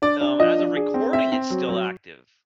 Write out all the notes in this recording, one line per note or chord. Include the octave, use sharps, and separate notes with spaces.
D4 D5
D4
F3 D#5
D4
G#4
C4
C4 E5
C4
F#3
F#3